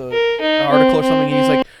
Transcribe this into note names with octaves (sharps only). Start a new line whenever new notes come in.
A#4
D#4
C4
C4
C4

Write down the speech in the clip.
a article or something and he's like